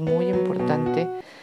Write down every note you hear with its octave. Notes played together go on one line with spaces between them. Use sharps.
B3
F#3
B2
F#4